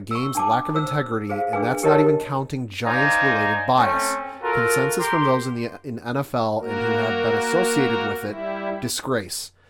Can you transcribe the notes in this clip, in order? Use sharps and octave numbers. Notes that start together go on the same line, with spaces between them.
C#6 E6
D4 A5 D6
C5 E6
G#4 C5 F5
D4 G#4 B4 G#5
G4 A#4 C#5 D#5 A5
D#4 C5 D5 F5 G#5 A#5
A3 C4 C#4
F4 F#4 A4 A#4
G4 A#4 C6
A#3 F#4 A#4
G3 E4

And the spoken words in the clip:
game's lack of integrity, and that's not even counting Giants related bias. Consensus from those in the in NFL and who have been associated with it, disgrace.